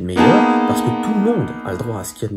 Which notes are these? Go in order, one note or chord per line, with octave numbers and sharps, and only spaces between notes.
A#3 B3 D#4 G#4 A5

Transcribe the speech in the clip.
de meilleur, parce que tout le monde a le droit à ce qu'il y a de